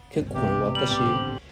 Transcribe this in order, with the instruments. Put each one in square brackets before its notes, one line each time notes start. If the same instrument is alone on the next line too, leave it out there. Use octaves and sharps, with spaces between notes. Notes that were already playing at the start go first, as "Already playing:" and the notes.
[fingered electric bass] G1 C2 C4
[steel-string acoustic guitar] E2 C3 [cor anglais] G4
[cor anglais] G3 [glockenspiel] F#7
[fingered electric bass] A1 G#2 B3 [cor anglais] G4
[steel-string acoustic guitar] D3 C4 F#4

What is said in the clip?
結構これ私